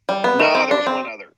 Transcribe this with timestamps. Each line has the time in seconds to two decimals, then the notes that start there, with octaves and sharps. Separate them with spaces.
0.09 G3
0.24 B3
0.39 A3
0.55 C4
0.71 D4
0.86 C4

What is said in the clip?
No, there was one other.